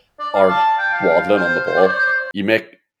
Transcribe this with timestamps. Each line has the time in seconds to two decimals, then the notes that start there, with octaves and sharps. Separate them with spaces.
0.19 D5
0.35 F5
0.49 A5
0.78 G5
0.93 F5
1.37 C5
1.66 C5
1.77 D5
1.86 C5